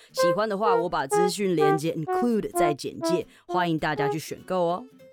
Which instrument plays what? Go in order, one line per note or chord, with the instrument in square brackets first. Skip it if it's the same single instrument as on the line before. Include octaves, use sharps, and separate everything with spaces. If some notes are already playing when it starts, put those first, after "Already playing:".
[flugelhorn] C5
A#4
G#4
G4
F#4
F4
E4
F4
G#4